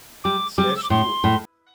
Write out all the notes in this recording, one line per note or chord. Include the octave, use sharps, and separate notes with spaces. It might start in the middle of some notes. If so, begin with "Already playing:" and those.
G3 D6
G3 D6
E6
D6
A2 C6
A2